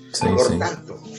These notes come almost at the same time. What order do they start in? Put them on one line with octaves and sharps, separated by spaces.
A5 A4 F5 G4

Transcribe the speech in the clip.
Por tanto,